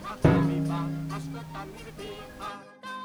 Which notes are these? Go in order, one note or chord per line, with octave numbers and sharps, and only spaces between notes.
D#3 F#3 C#4